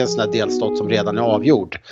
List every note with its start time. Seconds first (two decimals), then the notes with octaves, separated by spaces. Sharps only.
0.04 F3 G#4
0.24 G#4
0.44 B3 D#4 F#4
0.64 G#4
0.84 F3
1.23 B3 D#4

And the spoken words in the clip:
en sån här delstat som redan är avgjord.